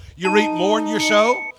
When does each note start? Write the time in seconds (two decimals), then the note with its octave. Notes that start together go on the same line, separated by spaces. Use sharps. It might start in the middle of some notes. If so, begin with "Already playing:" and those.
0.25 D#4 A5
1.00 C#7